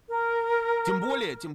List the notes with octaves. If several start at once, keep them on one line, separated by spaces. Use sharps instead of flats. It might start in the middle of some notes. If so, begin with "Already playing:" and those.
A#4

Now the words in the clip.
Тем более, тем